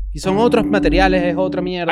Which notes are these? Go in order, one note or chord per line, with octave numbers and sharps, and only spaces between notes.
D#2 D3 F#3 D4